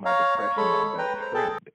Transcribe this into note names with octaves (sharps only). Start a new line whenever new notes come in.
C#5 F5 A#5
C#5
G#3 A4 C#5 B5
B4 G5 A#5
C5 A#5
G#4 A4 G5 A5